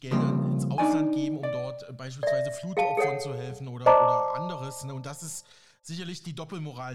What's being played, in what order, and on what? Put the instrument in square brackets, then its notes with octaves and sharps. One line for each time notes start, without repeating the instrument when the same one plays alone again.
[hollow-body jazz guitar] C#3 F3 G3 A#3 C4
D4 D#4 D5 G#5
D5
[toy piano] D5 E5
G#4 F5 A5
G#4 A4 C#5 F#5
[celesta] C5 D5 D#5 A5 A#5 D6